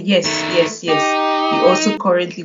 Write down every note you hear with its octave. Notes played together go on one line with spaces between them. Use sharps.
D#3 A3
D#4 G4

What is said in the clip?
yes, yes, yes. You're also currently